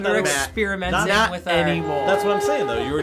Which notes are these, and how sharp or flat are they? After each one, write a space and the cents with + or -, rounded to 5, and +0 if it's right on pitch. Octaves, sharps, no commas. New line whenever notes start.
G#4 -25